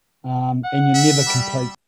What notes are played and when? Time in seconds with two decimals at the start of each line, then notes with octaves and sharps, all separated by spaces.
0.64 F#5
0.95 E5
1.27 G3